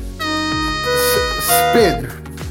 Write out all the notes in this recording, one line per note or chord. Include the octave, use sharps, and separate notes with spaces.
D#4 D#5
B4
B4 F5